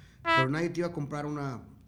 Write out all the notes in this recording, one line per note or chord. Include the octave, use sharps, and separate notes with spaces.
E4